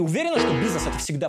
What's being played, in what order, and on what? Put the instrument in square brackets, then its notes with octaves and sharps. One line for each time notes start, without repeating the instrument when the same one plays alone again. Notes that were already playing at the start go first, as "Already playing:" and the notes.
[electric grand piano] E2 E3 B3 [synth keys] A4 A#4
[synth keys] A1 B5 E7